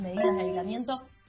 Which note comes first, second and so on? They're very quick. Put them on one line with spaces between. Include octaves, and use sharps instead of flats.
D#5 F5 F#4